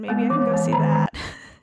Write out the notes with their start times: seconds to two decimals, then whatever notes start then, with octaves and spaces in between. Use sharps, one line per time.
0.08 G#3 B3
0.30 E3
0.52 G#3 B3
0.72 D#3 A#5